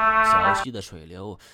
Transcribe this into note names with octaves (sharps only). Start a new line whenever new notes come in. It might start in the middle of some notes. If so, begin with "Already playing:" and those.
Already playing: A3
G3